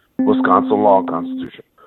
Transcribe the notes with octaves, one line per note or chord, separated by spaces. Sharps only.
C4